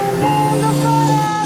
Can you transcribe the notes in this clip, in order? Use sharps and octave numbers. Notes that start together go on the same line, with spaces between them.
D3 C5 A#5